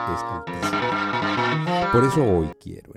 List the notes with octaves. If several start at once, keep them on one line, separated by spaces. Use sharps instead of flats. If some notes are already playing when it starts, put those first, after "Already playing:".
Already playing: A#2
F2
G2
G2
A#2
G2
A#2
G2
A#2
D#3
F3
G3
F2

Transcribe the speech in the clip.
es altísima. Por eso hoy quiero,